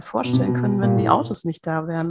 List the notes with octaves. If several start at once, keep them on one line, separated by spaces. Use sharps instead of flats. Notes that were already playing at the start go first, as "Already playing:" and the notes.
B2
C3
B2
A#2
A2